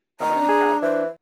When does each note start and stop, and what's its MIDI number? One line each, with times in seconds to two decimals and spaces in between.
0.21 0.38 51
0.21 0.81 82
0.33 1.03 62
0.48 0.73 68
0.82 1.07 52
0.82 1.02 72